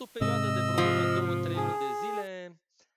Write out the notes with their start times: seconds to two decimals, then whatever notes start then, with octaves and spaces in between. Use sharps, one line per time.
0.21 G#2 C3 D#5 E6
0.78 F3
1.57 G#4